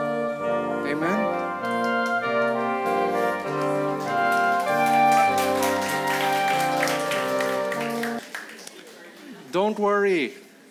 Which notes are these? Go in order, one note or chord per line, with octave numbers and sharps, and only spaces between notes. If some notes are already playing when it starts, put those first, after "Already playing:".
Already playing: D3 A#3 A#4 D5
G2 D3 F3 A#3 A#4 D5
F4 A#4
G2 F3 C4 A#4 D5
C5 F5
A#2 A#3 C5 F5
C3 A#3 A#4 D5
G4 C5
G2 F3 A#3
A#4 D5
D3 G3 C4
A#2 G3 C4 C5 F5
D3 A#3 D5 G5
G2 G3 C4
F5 A#5
D3 G3 C4
D5 G5
D3 F3 C4
A#4 D5
C3 G3 C4
D3 A#3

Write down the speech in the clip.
Amen? Don't worry.